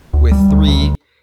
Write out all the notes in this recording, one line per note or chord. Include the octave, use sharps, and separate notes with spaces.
D2
G3
D2
D2